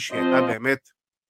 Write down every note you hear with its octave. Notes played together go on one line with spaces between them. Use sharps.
F3 C4 C5 D#5